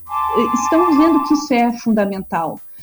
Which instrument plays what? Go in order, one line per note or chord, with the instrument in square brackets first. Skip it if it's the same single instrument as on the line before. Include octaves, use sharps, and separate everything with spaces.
[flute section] G#5 A5 C6 D6